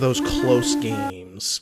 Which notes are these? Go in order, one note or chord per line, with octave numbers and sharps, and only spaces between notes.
D4
F4
D4
F4
D4
F4
D4
C#4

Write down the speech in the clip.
those close games.